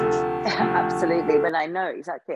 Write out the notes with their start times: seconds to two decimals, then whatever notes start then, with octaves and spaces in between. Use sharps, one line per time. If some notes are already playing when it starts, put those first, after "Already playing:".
Already playing: D2 C3 F3 A3 A4
0.60 D2 C3 F3 A3
1.28 A4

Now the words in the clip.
Absolutely, but I know exactly.